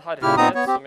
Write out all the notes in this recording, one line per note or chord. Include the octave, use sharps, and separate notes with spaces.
A#2 C#3 E4 G4 F6
A#2 B3 C4 D#4 A#5 D#6
B3 C#5
C4 G4